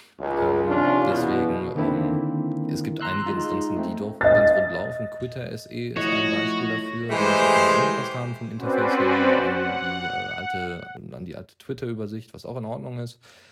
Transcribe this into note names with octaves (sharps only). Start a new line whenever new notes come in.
C#2
C3 D#3 F3 C#4 D4 F4
E2 B2
D3 D#3 A#3 C4 D4 E4
A#5 C6 E6 F#6
G#3 D#4 F4
A3 C4
D#5 A6
F3 A3 E4 F#4 C#5 D#5 A#6
E3 G#3 A3 G4 C5
C4 C#4 F#4 B4 C5 D5
F#5